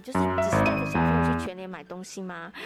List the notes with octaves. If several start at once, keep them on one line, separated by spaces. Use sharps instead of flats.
F#2
E5
G#1
D#7
E2